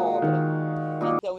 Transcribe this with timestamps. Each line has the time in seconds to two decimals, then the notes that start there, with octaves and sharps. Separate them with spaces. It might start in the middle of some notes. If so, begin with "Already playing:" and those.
Already playing: A#2 G#3 F#4
0.22 D#3
1.01 A#2 A#3 D#4